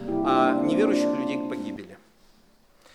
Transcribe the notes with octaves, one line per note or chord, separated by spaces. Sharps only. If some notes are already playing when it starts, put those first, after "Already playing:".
Already playing: C3 G3 A#3
E4 G4
D4 F4
A#3 D4
C4
A#3 D4
D4 F4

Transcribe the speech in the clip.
а неверующих людей к погибели.